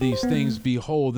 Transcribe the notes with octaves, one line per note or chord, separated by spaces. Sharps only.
G4
C5
B3
A3